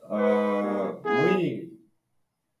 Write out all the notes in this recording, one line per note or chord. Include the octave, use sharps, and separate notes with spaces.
B4
G2 A#2 G3 G#3
B3 E4 G#4